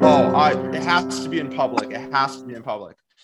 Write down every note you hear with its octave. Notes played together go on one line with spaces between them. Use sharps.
G2 C3 F#3 G3 C4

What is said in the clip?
Oh, I, it has to be in public. It has to be in public.